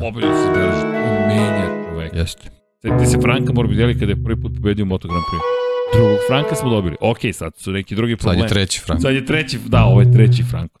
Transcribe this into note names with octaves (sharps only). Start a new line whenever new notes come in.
D#3 E4 F#4
A3 F#5
D#3 F#4 E5
G#3 F4 B4
D2 B2
C#6
B4
B4
A3
C4
A1
B2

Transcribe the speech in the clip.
pobedio da se zbeleži. To menja čoveka. Jeste. Sjetite se Franka Morbidelli kada je prvi put pobedio u Moto Grand Prix. Drugog Franka smo dobili. Ok, sad su neki drugi Sad problemi. je treći Frank. Sad je treći, da, ovo je treći Franko.